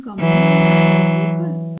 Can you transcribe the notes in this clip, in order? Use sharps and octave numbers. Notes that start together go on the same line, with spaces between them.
E3 F#3